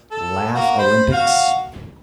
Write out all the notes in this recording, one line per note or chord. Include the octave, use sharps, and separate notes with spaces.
A4
A#3 F#4
C5 B5
F#4 F5